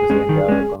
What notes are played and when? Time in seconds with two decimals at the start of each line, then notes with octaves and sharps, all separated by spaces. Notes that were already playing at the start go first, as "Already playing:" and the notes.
Already playing: G#4
0.10 G#3 C#4
0.29 D#3
0.48 G#3 C#4